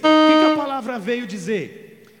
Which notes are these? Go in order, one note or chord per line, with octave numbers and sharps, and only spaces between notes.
D#4